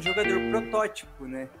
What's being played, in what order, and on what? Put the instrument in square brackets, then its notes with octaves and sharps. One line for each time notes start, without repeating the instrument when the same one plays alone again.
[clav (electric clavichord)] F5
[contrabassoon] A#2 [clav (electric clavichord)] G4